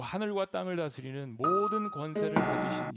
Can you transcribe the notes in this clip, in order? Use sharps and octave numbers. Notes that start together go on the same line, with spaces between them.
D#6
G#3
B1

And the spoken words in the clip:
하늘과 땅을 다스리는 모든 권세를 가지신